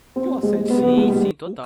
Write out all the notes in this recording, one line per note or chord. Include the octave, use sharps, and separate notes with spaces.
C4
G#3
B3
B3
G#3
G3